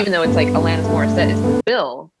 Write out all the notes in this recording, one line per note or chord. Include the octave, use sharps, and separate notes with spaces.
G2 D3 B3
G2 D3
G2 D3 A3
G2 D3
D3 B3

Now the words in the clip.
even though it's like Alanis Morissette is the bill.